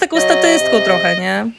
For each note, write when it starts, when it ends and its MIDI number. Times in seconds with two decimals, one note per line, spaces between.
0.15 0.56 54
0.15 1.17 75
0.61 1.04 48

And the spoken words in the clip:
taką statystką trochę, nie?